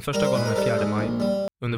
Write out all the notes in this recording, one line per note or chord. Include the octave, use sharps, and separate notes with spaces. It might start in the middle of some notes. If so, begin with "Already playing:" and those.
G3 A#4
C5
G#2 B4
A#4
G3 A4
G#2
A#1
G3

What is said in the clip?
första galan är 4 maj, under